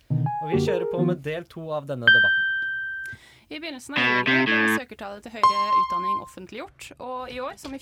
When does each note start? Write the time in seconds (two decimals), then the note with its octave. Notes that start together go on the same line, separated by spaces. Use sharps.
0.10 B2 D3 D#3
0.26 G#5
0.52 F#2 D3 A#3 F#4 G4
0.66 G#4 A#4
0.98 D#3 F3 B3 F4 F#4
2.07 G6
3.98 B2
4.27 C3
4.47 A2
5.43 C6